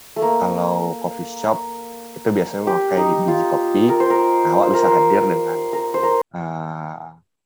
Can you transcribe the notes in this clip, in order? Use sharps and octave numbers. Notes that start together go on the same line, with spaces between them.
A3
A#3
G4
D#4
F4
A#4
C5
A#4
C5
A#4
C5
A#4
C5
A#4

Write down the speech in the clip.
kalau coffee shop itu biasanya memakai biji kopi, nah, awak bisa hadir dengan uh,